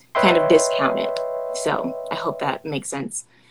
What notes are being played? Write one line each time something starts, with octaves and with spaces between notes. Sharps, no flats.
B4 C#5 D#5 E5 G5 C6